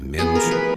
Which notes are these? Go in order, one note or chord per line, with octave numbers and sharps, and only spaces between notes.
B3 G#4
A#4
E3
B4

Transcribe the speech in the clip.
menos